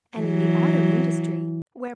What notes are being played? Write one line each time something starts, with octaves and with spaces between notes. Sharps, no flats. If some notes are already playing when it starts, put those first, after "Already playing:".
E3 F#3